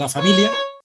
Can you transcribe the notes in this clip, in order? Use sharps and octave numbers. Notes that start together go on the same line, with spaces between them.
C#5